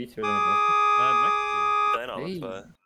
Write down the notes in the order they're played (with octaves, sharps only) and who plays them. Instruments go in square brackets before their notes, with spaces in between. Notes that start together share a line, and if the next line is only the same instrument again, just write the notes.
[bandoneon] G#4 D6 D#6